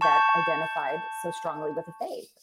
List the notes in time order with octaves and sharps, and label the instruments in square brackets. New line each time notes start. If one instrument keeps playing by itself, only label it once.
[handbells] A5 C#6 G6